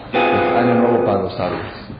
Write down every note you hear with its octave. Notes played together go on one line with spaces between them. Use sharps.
B2 B3 C4 F4 G#4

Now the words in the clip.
es año nuevo para los árboles.